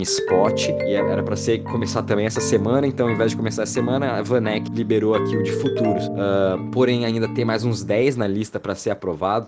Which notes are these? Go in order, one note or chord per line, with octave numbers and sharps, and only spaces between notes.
G4
A4
G2 D3 A3 C4 A#4
C5
D5
C5
G2 D3 A3 C4 A#4
G2 D3 A3 C4
G2 D3 A3 C4 A4
A2 F3 A#3 D4
A2 F3 A#3 D4
A2 F3 A#3 D4
A2 F3 A#3 D4 G4
A#4
A4
G4
D#5
A#2 A3 D4 F5
A#2 A3 D4
A#2 A3 D4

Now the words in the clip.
Spot, e é, era para ser começar também essa semana. Então, ao invés de começar essa semana, a Vanek liberou aqui o de futuros. Uh, porém, ainda tem mais uns 10 na lista para ser aprovado.